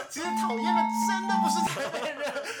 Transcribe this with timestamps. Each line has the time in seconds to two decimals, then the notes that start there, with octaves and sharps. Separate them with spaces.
0.24 A3 A5
0.50 A3
0.58 A#5
0.65 A5
0.74 A3 A#5
1.02 A3
1.23 G5
1.28 G3 A5
1.45 A5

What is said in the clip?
其实讨厌的真的不是台北人，